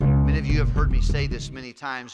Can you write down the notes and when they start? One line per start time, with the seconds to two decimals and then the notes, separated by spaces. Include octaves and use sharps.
0.01 C#2 B2
0.49 F1 A#2
0.76 F#1 C#2
0.90 D#1
1.09 C#2 C#4
1.31 D#3